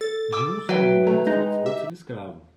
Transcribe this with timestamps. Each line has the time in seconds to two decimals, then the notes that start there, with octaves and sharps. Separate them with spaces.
0.01 A4 A6
0.32 D6 E6
0.69 F#3 B4 E5 G5
1.07 A3 A#5
1.27 G#3 D#4
1.66 G4 E5